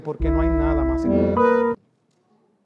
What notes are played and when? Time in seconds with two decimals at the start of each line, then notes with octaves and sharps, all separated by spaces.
0.20 G1 C2 E4
1.04 F2 G3 A#3 B3
1.36 A#3 A#4 B4 B5 D#6